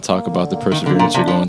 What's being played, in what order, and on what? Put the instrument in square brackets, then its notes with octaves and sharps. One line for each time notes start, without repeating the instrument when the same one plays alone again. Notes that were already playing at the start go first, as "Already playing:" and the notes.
[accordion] A#3
D3
A#3
[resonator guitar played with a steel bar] D#3 [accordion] A#3
[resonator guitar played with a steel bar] D3
[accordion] A#3
[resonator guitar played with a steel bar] A#2
[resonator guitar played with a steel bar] C3 [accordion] D4
[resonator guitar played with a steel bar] F3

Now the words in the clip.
talk about the perseverance you're going